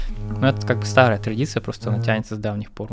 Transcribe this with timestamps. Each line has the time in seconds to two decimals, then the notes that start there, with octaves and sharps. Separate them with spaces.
0.12 G#2
1.81 A#2